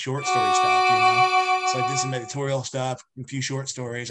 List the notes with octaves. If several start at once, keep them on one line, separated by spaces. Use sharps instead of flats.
F#4 D6